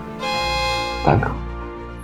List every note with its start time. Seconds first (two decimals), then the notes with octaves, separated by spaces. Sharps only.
0.20 C5 G#5